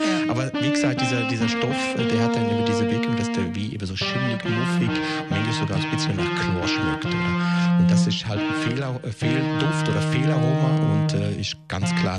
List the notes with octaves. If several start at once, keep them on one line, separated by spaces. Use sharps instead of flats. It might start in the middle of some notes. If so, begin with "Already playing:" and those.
Already playing: D#4
D4
C4
A#3
C4
A#3
G3
F3
D#3
D#3
D#3
F3
D#3
F3
D#3
D#3
F3